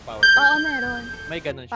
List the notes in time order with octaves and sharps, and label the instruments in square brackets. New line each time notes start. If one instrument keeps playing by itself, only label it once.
[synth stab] G6